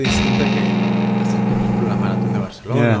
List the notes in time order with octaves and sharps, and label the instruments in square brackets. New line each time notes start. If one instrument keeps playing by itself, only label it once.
[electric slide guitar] B2 F#3 G#3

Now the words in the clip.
distinta que hacer, por ejemplo, la maratón de Barcelona